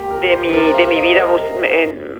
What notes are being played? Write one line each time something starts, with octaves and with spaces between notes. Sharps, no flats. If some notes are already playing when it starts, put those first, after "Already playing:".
Already playing: A#2 G4 A#4
A#4
C5
D#3
C3 A#4
F5
D#5
A#4
A#4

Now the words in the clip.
de mi, de mi vida en,